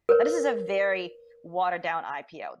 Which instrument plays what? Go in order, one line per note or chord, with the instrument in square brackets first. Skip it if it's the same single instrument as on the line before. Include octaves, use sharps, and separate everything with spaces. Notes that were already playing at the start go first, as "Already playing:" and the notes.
[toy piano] A#4 B4 C#5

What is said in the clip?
Now, this is a very watered down IPO.